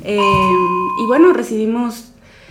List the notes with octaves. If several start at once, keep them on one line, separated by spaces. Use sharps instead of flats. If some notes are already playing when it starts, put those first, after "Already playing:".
B5 C6 D#7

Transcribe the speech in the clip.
Eh, y bueno, recibimos